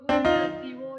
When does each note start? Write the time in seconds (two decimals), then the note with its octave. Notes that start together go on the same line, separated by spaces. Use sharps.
0.09 C4 D4
0.25 D#4 F4